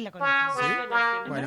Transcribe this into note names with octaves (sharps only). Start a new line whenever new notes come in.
C#4
B3
A#3